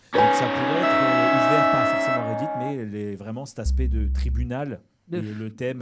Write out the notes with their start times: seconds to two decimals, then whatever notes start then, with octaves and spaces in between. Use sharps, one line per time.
0.15 C#4 D#4 B4 G#5
0.83 E5 E6
3.65 C2